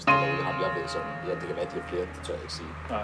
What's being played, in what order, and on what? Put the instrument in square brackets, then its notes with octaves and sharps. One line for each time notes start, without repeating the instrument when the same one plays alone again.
[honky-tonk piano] C#3 C6 D#7